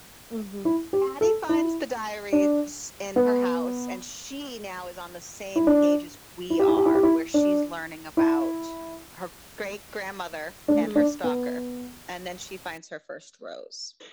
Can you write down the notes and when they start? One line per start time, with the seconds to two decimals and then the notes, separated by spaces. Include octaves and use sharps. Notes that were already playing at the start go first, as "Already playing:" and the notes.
0.65 E4
0.93 G4
1.21 A4
1.49 E4
2.33 D4
3.16 B3
5.56 E4
5.67 D4
6.50 E4
6.60 G4
6.68 E4
6.77 G4
6.86 E4
6.95 G4
7.03 E4
7.34 D4
8.17 E4
10.68 D4
10.96 D4
11.24 B3